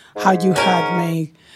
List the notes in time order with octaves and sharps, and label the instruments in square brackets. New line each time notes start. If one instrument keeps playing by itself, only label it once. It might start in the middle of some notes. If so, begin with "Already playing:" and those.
[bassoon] G#2
[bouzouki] C#4 A#4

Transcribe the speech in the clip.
how you had made